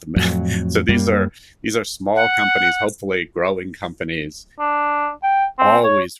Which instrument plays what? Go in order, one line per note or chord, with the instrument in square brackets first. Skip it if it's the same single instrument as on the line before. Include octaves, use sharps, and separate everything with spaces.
[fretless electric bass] F2 A2 F#3
F#2 G3 A#3
[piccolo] F#5
[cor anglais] D4
G5
C4
C#5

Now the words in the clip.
the so these are these are small companies, hopefully growing companies. Always